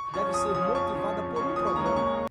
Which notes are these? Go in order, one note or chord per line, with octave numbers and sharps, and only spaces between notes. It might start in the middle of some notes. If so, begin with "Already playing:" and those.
Already playing: C#6
C#3 F3 C#4 C#6
F2 D#6
C#3 F3 C#4 D#6
F2 C#6
C#3 F3 C#4
F2
C#3 F3 C#4 C#6
D#2 D#6
C#6
C#3 G#3 C#4 A#5
C#6
D#2 C#6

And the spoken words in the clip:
deve ser motivada por um programa